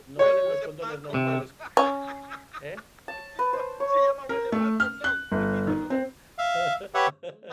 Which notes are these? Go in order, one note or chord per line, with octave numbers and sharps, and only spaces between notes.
C#5
C3
C#4
A5
B4
C5
C#5
A#4
A3
F6
F#6
G1
D#3
C4
E5 F5
G4 B4 C#5 E5 F#5